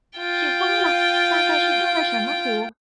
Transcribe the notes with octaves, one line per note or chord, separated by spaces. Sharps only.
F4 G5